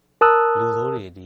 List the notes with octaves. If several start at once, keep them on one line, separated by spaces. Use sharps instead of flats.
A#4 A5 D#6 E6 F#6